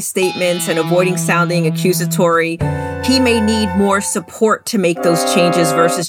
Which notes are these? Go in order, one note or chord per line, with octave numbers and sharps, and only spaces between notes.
E3 G#5
F2 D3 C#4 B4 C5 F#5 A5
C4 D4 G4 C#5 D#5 F5